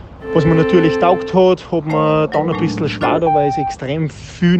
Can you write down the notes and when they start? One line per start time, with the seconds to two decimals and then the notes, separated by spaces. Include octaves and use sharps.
0.25 C4 A4
1.90 A3 C5 C#5 F5
2.32 F#3 D#4 A#4 B4
2.52 A2 F#3 G#3 A3 D4
3.01 D4 F4 F#4 A4 C5 D#5
3.26 G5